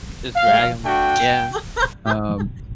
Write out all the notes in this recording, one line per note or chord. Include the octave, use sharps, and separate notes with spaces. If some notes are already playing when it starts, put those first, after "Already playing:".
F5
A3 D4 F#4 G5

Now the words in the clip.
Just drag him. Yeah. um,